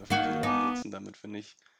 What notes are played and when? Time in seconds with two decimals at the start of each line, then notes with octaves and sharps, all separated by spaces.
0.10 D#3 A#3 F#4 G6
0.43 B3 D#4 G#5 A5 D6